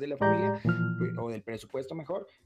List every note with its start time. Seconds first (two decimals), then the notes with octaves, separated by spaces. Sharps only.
0.20 A2 G#3 G4 D5 A#5 G6
0.65 A#2 E3 F3 F6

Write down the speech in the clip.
de la familia pues, o del presupuesto mejor,